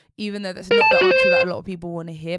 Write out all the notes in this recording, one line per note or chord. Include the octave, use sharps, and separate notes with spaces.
A#4
A5
C5
F#4
C5